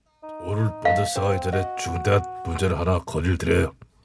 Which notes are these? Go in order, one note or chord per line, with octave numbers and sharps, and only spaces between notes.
D#4
F#3 A3 D#5 F5
C4 C5
F#4 D#5